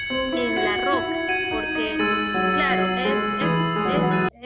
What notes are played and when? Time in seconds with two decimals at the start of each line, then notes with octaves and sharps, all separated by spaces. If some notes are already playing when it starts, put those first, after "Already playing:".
Already playing: G#6 C#7 F#7
0.10 C4
0.33 E4
0.56 F#4 G#6 C#7 F#7
0.84 F#4
0.92 E4
1.28 F#4 G#6 D#7 F#7
1.51 D#4
1.75 D#4
1.99 G#3 E6 A6 D#7 F#7
2.34 F#3
2.69 F#3 E6 C7 F#7
3.05 G#3
3.41 E3 D#6 G#6 D#7 F#7
3.76 G#3
3.85 F#3
3.94 E3
4.02 F#3
4.11 F#6 A6 D#7 F#7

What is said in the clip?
en la roca? Porque, claro, es, es es,